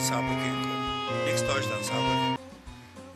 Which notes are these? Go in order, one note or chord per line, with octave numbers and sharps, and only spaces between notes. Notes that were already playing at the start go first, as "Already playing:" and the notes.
Already playing: C3 A#4
G#4
A#2 C5
G#2
C3 A#4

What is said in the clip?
Saarbrücken gekommen. Nichts Deutschland, Saarbrücken.